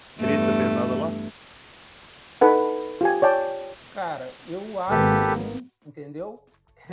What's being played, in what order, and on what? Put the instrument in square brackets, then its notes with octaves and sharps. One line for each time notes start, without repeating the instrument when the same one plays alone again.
[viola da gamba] E2 G2 A3
[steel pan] D#4 A4 B4 F#5
F4 G4 G#5
C#5 D5 G5 A5
[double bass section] G#1 A#3 B3 [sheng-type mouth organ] G4 A4 B4